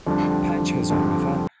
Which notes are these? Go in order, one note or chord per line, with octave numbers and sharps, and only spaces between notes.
F2 D3 G3 D4
F2 D3 G3 D4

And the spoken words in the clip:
پنج هزار نفر